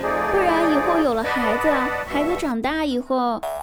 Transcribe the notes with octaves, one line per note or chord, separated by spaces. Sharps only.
F3 A3 D#4 G#4 D5
B4 D5 D#5 F#5 A5 B5
G2 B2 E5 C#6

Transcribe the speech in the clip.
不然以后有了孩子，孩子长大以后